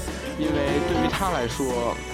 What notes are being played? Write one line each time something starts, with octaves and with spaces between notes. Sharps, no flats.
C5
E3
A#3 B4
F4 F#4 G#4 C5
F3
A#3 B3 F5 F#5